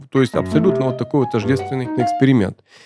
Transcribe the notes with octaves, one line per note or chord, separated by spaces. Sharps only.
A#6
F#2
A3
C3
D#5
G#5
G2
F#5
D#4
F5